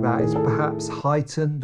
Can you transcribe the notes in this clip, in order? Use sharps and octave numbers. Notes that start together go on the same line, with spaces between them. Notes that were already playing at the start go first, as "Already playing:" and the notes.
Already playing: A2 A3
D#3 G#4
A4